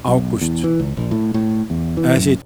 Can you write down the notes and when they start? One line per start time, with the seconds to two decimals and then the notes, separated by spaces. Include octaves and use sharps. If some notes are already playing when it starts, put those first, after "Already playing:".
0.08 B1
0.41 E2
0.64 E3
0.80 C#2
0.97 A#1
1.11 A2
1.34 A2
1.70 E2
1.97 E3
2.16 F#2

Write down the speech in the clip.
august аасиит